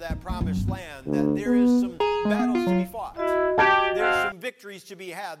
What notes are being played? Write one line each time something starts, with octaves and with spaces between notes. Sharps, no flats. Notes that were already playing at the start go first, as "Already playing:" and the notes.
D#4
A3
F#2
G1
E4
D2
B3
G#4 A#5
G#3
B3
F4
F#3
E4 F#4 D#5
G4 A5 G#6 D7
C4 F5 F#5